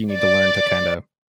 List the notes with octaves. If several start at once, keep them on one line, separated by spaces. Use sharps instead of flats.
D5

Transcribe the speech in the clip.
You need to learn to kind of